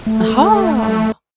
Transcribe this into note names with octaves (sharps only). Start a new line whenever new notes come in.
A3